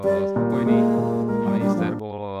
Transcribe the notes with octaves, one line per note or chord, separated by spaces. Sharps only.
G3 D5
A#2
G4
G#3 A#3
A#2
G#3 A#4
G3
G3 D4
F3